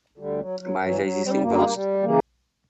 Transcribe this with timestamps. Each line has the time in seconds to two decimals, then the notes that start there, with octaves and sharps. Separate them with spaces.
0.18 D2 D3 G3
0.40 F#3
0.60 F#3
0.80 G2 E3 F#3
0.92 G3
1.01 F#3
1.21 G3
1.41 F#2 D3 A#3
1.73 G3
2.03 C#3 E3 A#3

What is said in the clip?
Mas já existem vários.